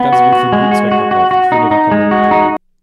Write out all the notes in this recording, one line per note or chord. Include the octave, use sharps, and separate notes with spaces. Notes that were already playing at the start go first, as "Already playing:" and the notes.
Already playing: B3
F#4
F#4
G#3
F#4
F#4
F#4
F#4
D#4
D#4
G#3
F#4
D#4